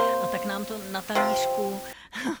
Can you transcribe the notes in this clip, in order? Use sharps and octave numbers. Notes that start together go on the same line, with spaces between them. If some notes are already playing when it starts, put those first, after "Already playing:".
Already playing: C3 A#3 C5
C3 F3 C4